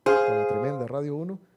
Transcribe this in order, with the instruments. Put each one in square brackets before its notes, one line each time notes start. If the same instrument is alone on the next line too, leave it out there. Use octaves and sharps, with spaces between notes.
[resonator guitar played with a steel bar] G#4 [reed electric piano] C5 F5 C6